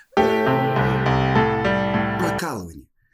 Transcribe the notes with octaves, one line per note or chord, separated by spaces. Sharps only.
A3 G4
C3
C2
C2
A2 A4
G3
A2
G3